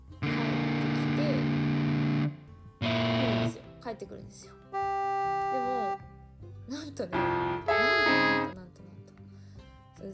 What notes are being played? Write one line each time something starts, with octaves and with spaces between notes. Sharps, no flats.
D3 A#3
A#2 E4
G4
C2 F2 F3
G#4 A4 E5
C#3 C4 D#4